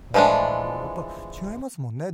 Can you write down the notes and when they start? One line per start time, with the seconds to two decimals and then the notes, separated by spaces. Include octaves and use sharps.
0.14 E3 F3 G#3 A3 D4